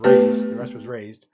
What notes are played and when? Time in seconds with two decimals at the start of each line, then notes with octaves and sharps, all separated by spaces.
0.04 A3 B3 G4 B4